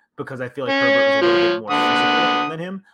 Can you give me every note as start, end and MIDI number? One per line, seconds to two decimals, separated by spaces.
0.69 1.18 61
0.69 1.18 73
1.22 1.53 53
1.22 1.53 73
1.70 2.49 50
1.70 2.49 78
1.70 2.49 87